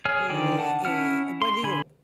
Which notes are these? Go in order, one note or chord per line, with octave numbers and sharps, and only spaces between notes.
G#4 C#5 G#5 F6
D3 D#3 D5 G5
F#5 A5
C#4 E4 F#5 F6
C6
D3 G#5 B5